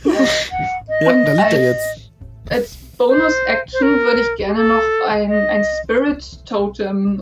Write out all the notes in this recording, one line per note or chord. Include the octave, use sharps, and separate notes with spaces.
D#5
F#5
D#5
C5
C5
A#4
G4
A4
D#5